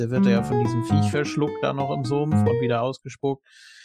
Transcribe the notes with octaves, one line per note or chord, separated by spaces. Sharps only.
G3
D2
G#4
E4
G#2
F4
D#4
A4
F5
D#4
G#2
A#4